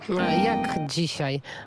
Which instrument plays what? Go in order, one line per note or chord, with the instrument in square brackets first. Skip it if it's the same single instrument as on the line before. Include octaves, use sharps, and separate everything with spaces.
[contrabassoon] F1 [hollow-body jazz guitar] E2 G2 [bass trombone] A#3 [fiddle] D#5 G5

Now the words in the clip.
Jak dzisiaj